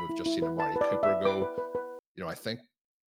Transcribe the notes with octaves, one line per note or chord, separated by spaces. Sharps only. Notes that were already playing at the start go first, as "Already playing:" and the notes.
Already playing: B5
E4
E4
B4
B4 A5
B4
D5
B4
E5
B4
B4 D6
B4
B4
B4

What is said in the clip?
We've just seen Amari Cooper go. You know, I think